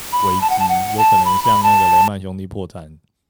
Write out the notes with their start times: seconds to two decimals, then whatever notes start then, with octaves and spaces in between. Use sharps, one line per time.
0.12 B5
0.41 A5
0.50 F#5
0.59 A5
0.68 F#5
0.97 A5
1.25 B5
1.44 B5
1.63 A5